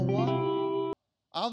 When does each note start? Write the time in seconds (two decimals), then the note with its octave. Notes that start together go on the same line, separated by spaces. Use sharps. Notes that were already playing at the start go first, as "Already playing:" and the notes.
Already playing: C2 C3 F3
0.09 G4
0.18 F4
0.27 E4 G4